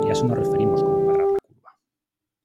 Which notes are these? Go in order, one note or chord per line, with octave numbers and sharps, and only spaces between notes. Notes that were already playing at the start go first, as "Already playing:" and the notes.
Already playing: E2 D3 G3 A4
D2 C#3 E3 G3 G4